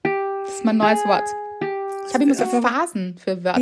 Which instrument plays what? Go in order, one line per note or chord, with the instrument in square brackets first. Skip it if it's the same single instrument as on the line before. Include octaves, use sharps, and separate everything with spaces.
[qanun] G4
G#4
G4
F#4